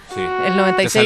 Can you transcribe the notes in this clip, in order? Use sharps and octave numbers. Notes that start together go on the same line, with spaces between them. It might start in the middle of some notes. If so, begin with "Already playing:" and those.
F#4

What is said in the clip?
Sí. El 96.